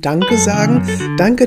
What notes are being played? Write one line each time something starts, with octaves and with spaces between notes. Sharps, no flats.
B4
F#2 A4
C#3 E3
F#2
A4
D3 F#4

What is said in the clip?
Danke sagen. Danke